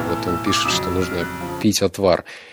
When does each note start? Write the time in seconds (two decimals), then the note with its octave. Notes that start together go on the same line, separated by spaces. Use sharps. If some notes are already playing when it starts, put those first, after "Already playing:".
Already playing: B1 A2 E3 F6
0.09 E6
0.28 E6
0.46 D6
0.65 F2 C#3 F#3 D#6
0.84 E6
1.02 F6
1.20 F#6
1.40 C#3 F3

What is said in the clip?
Вот он пишет, что нужно пить отвар.